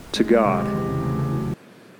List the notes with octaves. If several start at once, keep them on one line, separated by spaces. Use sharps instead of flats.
G#3
G#3
C3
C3
E2
C#3
A3
A3
F#3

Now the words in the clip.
to God.